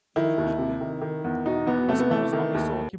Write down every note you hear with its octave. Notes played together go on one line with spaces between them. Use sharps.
D#3 E4
D#2
C3
D#3
D#3
E2
B2 D#4
E2 B3
C3 A3
B3
E3 A3
D#3
D#2